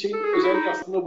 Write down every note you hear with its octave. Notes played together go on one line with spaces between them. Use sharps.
A4
G#4
F#4
E4
D#4